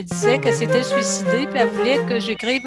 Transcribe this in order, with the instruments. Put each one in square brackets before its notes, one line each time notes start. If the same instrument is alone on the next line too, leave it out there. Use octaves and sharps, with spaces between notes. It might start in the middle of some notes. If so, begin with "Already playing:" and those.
[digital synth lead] F3
[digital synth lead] D#3 [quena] G#4
[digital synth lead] C#3
[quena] A#4
[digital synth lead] D#3
[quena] C5
[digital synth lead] G3
[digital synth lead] G3 [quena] C#5
[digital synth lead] G3
[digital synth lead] F3 [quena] C5
[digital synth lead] G3
[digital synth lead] G#3 [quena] A#4
[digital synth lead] G3 [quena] G#4
[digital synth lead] F3 [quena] A#4
[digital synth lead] G3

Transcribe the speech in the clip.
disait qu'elle s'était suicidée, puis elle voulait que j'écrive